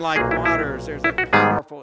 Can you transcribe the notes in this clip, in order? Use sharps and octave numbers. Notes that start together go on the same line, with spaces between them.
B1 A#2 F#3 A#3 G#4
E4
E4
E4
F#4
G#2 D#3 G3 B3 G#4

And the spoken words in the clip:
like waters. There's that powerful